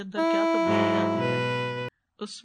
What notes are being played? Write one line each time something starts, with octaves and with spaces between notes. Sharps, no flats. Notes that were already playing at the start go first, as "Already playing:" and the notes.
E4
G#2 F#3
B2 B4